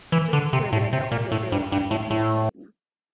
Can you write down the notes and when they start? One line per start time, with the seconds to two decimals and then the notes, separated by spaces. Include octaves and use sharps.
0.12 E3
0.33 D3
0.53 C3
0.72 A2
0.93 C3
1.11 A#2
1.32 A2
1.52 G2
1.72 G2
1.91 A2
2.10 A2